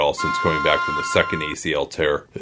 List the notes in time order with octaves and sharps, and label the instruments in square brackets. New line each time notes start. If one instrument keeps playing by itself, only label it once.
[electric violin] C6 F6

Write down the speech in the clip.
all since coming back from the second ACL tear.